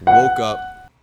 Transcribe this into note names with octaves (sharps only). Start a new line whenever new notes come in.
F#5